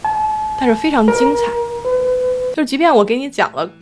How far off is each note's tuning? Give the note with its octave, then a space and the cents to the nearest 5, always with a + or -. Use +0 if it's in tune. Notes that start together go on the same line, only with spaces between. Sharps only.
A5 -40
A#4 +25
B4 +35